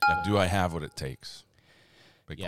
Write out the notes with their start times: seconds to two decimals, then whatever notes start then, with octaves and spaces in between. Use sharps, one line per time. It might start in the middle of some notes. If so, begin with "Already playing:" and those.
0.02 G#5 F6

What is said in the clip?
Yeah. Do I- Do I have what it takes? Big Yeah.